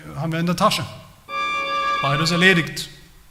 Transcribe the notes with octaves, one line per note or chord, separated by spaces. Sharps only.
C#5 D6